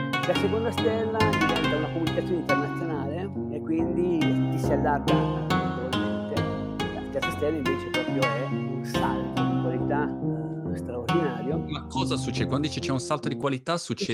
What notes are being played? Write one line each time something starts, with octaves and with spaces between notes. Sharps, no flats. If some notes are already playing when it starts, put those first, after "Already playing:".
Already playing: A#2 C#3 A#4 C5
F#4
G#4
F#2 A#4
G#2 G#4
G#1 F4
F4
F#4
G#4
A#4
C3 C5
C2 G#4
C#3 F#4
F#2
A#2
C2
C3 D#4
C#2
D#3 F3
F2 F#3
G#2 G#3
G#1 A#3
F2 G#4
F#1 F#4
F3 F4
D#4
C#3
C#4
A#2
C2 F3
C3 F#3
C2
D#3
F2
D#3 F#3
D#2
C3
F2
F3
A#2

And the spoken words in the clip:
La seconda stella diventa una comunicazione internazionale e quindi ti si allarga uh, notevolmente. La terza stella invece proprio è un salto di qualità uh, straordinario. Ma cosa succede? Quando dici c'è un salto di qualità succede?